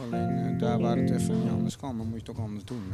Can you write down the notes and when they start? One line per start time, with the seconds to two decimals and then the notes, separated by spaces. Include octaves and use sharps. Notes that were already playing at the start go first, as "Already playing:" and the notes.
0.12 F3 F5
0.29 C3
0.46 C3
0.62 A3
0.80 F3
0.96 C3
1.12 C3
1.29 A3
1.46 F3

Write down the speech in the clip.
Alleen daar waar het even niet anders kan, dan moet je het ook anders doen.